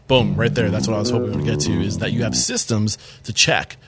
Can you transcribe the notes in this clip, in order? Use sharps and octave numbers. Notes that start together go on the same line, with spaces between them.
G1
F2
C2
A2
B2
D2
E2
E1
G1
B1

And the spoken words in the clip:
Boom, right there. That's what I was hoping to get to is that you have systems to check